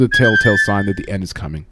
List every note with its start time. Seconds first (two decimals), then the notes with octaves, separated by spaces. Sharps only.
0.11 G#6
0.22 G6
0.32 G6
0.43 A6